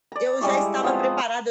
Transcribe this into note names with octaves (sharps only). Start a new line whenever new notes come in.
D5 A#5
G3 G#3 E4 C#6
F3 B3 C4 C5